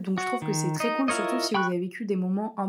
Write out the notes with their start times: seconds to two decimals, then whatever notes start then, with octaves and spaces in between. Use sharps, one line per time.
0.18 F#4
0.42 D#3
0.80 D#4 D#5
1.08 E4 F4 A#4 C#5 D#5
1.54 G5 B5 C#6 F#6